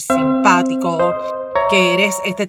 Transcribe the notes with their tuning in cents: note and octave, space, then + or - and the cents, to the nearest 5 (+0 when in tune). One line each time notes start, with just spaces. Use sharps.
C4 +0 C5 +5 E5 +45
C5 +0 D#5 +0
C#5 +15 E5 +0 A#5 +0